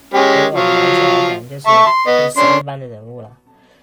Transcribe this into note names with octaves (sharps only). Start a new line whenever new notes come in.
G#3 C#4 G4
F3 F#3 F4
E5 A5 C#6
C6
B3 D#5
C#4 D4 C6